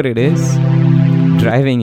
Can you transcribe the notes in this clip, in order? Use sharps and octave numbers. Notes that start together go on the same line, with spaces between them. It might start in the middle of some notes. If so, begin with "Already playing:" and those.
C3 E3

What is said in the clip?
it is, driving